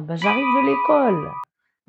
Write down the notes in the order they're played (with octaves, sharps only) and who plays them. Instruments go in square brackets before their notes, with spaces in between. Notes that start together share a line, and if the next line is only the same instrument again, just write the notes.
[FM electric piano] B5 D6 D#6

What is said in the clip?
Ben, j'arrive de l'école.